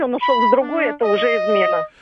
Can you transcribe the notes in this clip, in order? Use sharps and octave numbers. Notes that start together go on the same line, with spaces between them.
B5
D4
D#5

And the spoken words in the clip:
он ушел с другой, это уже измена.